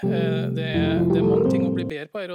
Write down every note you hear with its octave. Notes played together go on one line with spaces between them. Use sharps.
C3 F3 G3 A3 G4
F2 C3 F3 A3 E4
E4
F3 F4
G3 G4
A3 A4
A#3 A#4
A2 G3 A#3 C4 C5